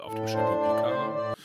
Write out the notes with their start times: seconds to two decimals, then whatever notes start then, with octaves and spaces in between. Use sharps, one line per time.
0.06 A2 A4
0.33 D4 C5
0.60 A2 D5
0.87 A2 C5
1.15 A2 D5